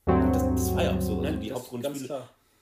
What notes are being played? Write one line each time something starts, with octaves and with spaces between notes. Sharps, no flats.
D2 G2 F#3 C4